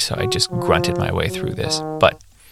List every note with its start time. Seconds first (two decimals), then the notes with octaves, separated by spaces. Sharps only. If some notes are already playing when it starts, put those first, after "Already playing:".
0.17 F#4
0.50 F3
1.27 F#3
1.64 D#3